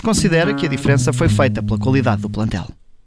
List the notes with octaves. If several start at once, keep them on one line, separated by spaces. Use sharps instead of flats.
D#3
C#3
B2
G#2